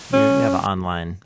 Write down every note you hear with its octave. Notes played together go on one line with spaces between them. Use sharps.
C#4